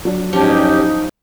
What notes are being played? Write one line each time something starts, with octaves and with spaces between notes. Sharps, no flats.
F#3 D4
F3 C#4 D#4 G4